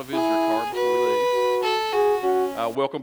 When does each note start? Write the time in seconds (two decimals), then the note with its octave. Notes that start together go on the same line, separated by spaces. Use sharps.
0.13 E4 G#4
0.73 F#4 B4
1.34 F#4
1.63 A4
1.93 F#4 G#4
2.23 C#4 F#4